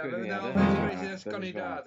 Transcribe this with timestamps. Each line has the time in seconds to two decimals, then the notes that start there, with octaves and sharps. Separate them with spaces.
0.55 F2 D#3 G3 G#3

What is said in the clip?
kunnen. We hebben het nou over presidentskandidaat